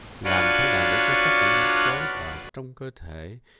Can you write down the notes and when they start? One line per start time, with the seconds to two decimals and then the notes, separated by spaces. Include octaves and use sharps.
0.24 D4 F4 F#4 B4 C#5 D5